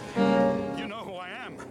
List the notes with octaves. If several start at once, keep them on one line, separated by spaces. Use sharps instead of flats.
C#3 G3 G#3 A#3 C#4